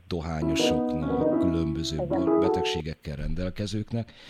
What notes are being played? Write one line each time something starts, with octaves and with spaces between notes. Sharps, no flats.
C#4 E4
B3 D#4
C#4
B3
B3 D#4
C#4 E4
C#4 E4
E4 G#4
F#4 A4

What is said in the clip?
dohányosoknak, különböző Igen. betegségekkel rendelkezőknek,